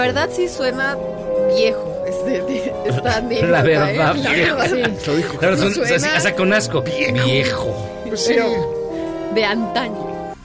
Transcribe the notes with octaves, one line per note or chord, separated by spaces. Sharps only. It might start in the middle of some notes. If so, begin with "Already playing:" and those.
Already playing: E2 B2 G#3
B4
D2 C3 F3 G#3 C5
C5
G#2 D#3 G#3 C5
F#2 D3 F#3 C#5
F2 D3 F3 G#3
F2 C3 E3 C5
B4
A2 F3 G#3 A4
A4
G2 D#3 G3 B4
D#2 D#3 G#3 C5
B4
E2 C#3 E3 C5
F#2 D#3 G#3 C5
F2 C3 F3 G#3
G2 D#3 G3 A#4
D#2 D#3 F#3 E4
G#2 F3 G#3 F4
G4